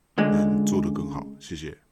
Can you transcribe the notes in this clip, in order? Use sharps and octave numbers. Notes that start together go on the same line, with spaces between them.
C#2 D3 G#3